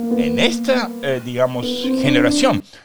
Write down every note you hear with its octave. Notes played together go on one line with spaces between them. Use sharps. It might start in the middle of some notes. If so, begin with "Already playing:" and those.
Already playing: A#3
B3
B3
C4
D4
D4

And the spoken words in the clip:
en esta, eh, digamos, generación